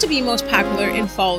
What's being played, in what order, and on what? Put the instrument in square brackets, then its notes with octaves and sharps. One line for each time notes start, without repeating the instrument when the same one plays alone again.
[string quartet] C#4
[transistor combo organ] G#3 C4 F4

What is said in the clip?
to be most popular in fall